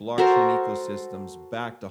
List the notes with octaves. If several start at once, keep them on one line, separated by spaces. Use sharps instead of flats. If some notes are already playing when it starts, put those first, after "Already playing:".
F#4 A4 A#4 C5